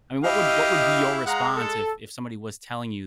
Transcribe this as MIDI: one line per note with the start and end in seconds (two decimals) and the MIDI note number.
0.24 1.23 64
0.24 1.23 67
0.24 1.05 75
0.24 1.23 77
1.26 1.71 56
1.26 1.48 77
1.26 1.48 78
1.26 1.48 82
1.56 1.90 69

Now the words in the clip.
I mean, what would what would be your response if if somebody was telling you